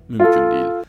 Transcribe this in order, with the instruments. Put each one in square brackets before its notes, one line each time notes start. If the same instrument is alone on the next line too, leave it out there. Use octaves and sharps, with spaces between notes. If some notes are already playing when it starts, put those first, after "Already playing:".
[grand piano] F4 A4